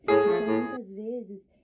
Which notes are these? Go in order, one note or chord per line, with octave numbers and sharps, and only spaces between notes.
A2 G#4
F3 A3
A2